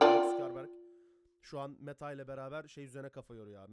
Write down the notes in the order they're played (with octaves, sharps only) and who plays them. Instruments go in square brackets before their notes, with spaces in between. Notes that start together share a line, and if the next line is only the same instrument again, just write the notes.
[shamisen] F4 D5 G5